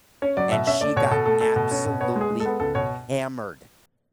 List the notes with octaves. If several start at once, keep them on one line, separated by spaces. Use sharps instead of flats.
C#4 C#5
F#3 D5
B2 E5
C#4 E5
A3 D5
B2 C#5
B2 A4
A3 A4
A3 A4
B2
C#4
B2
B3 C#5
G#3
G#4
G#3
A4
B3
C#2 A4
B2 C#5